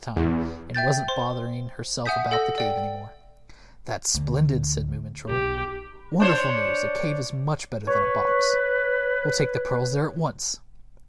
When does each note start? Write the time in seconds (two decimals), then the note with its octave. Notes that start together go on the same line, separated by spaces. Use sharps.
0.16 E2
0.74 E5 G5 G6 A6
1.08 C5 C6
2.05 E5 F#5 G#5 D#6 G6 B6
2.31 A4 F#5 E6 A#6
2.58 D5 G5
4.14 D2
5.29 B1 G4
6.20 D4 C5 C#5
7.87 B4 C#5